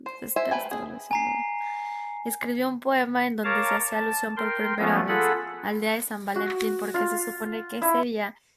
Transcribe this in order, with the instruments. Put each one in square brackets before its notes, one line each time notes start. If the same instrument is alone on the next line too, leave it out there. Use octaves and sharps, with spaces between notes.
[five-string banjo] C5
C5 E5 G#5
A3 B4 G5 G#5
G#4
[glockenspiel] G#5 A#5 C7
[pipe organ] A#4 C#5 F5 A5 A#5 D6
A5
A#4 G5 C6
F3 A3 B3 C#4 F4
F4 G#4 A4 F#5 B5
[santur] F#4
F4
E4